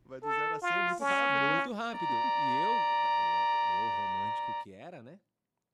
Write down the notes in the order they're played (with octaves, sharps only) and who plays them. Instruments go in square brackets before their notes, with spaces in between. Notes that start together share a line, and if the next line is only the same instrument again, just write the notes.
[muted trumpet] A4
F4
C#4
[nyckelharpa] D5 A#5